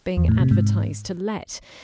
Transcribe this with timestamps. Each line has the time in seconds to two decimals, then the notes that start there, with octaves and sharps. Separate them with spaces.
0.17 E2
0.28 A2
0.40 C3
0.51 G#2